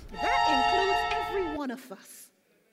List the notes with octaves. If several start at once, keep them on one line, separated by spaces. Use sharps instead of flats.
A4 F5 G#5 A#5